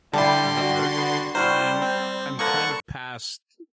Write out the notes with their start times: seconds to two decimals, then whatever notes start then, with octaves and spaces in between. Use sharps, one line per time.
0.14 D3 G3 E4 G4 A5 C6
0.57 F#4 G4
0.97 B3 F#4
1.35 G3 E4 F#4 A#4 C5
1.82 C4
2.39 D3 A#3 B3 A4 F#5 C#6